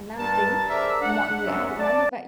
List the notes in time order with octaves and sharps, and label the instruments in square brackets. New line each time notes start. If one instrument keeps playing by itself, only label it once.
[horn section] G2 A#4 B4 A5
G#4 A#4 C5 D5 E5
D4 F#5
F#2 C3 E5
D5 A5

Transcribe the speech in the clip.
nam tính. Mọi người ai cũng nói như vậy